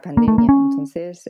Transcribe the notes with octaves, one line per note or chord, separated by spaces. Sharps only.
A#3
A3
A#3
C#4